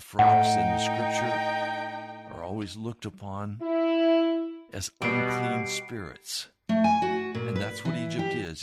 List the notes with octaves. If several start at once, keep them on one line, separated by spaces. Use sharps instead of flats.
A2 D#4 F#5 G5
E4
B2 G3 C7 D7
A3
G#5
F#4
A#2
B4
E3
G4